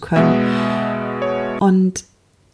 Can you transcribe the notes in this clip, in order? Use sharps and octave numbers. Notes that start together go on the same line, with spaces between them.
B2 G#3 B3 E5
C#5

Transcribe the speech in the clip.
können. Und